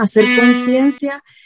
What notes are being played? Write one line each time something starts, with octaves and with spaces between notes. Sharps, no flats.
B3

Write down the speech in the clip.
Hacer conciencia